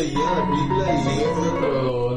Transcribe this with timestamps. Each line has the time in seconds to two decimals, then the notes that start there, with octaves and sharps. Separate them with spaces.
0.15 F#3 B5
0.27 A#5
0.33 E2 B5
0.52 C#3 B5
0.70 E2 A#5
0.88 A#3 F5
1.06 G#2 C#5
1.25 F3 B4
1.36 A#4
1.42 C#4 B4
1.56 C#5
1.62 A#3 C5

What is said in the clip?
el guion a la película y Sí. hubiera sido otro,